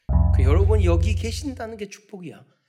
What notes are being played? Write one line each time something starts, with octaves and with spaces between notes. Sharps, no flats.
C2 F2